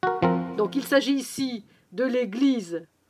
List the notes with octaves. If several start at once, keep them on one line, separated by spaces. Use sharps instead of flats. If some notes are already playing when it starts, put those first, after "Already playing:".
F#4 A#4
F3 C4 A#4